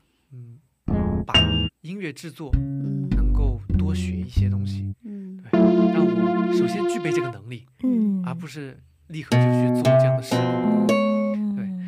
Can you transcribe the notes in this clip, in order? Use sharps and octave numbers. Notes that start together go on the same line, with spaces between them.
D1 F2 G#3
D#2 G#2 E3 F7
C#3
G1
F2 F#3
G2
F#3 A3 E4 F4
B2
C3
F2 B2 C4
C#5